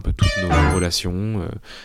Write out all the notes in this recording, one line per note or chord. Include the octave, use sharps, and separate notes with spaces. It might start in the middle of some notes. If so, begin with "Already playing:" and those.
D5 D#5
D#2 D3 B3 F5
C7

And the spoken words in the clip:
peu toutes nos relations, euh,